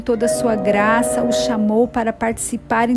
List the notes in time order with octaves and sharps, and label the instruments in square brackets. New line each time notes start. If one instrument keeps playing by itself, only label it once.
[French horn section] D#2 C3 B3 D#5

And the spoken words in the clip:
toda a sua graça, os chamou para participarem